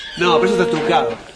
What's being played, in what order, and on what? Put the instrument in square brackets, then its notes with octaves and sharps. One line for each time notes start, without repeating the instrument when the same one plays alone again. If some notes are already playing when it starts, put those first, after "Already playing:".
[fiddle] A#3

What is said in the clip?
no, pero eso está trucado.